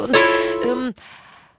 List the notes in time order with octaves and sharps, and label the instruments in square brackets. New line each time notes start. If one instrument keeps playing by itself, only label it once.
[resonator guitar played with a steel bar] E4 F4 A4 C#5